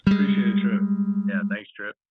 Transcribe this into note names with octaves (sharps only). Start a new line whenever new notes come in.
G3 G#3